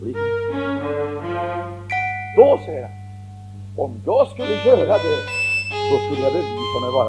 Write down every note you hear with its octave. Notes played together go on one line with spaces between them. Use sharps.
A#4
C#4
D3
F3
F#5 B6 D7
D4
B4
E7
G#4
G#4
C6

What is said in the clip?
bli för något? Då säger han, om jag skulle göra det, då skulle jag bevisa mig vara